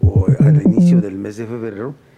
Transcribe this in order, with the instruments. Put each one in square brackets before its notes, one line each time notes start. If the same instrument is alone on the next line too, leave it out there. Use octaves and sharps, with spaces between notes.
[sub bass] F2
F#2
C3
C#3
D#3
D3
F3
F3